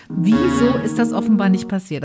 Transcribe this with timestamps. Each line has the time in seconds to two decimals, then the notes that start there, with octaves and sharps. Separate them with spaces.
0.10 D#3
0.32 E2 C#3
0.54 A#3
0.75 D#3
0.97 A#3
1.19 A#3
1.40 F#3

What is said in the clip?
Wieso ist das offenbar nicht passiert?